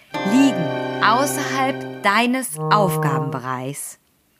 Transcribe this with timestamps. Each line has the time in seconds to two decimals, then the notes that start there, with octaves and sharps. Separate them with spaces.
0.14 C3 D#3 F3 D4 D#4 F#4 G5
2.51 D#3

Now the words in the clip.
liegen außerhalb deines Aufgabenbereichs.